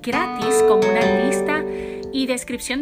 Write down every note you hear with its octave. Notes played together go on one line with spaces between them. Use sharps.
B3
A3
F#3
G3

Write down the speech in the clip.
gratis con una lista y descripción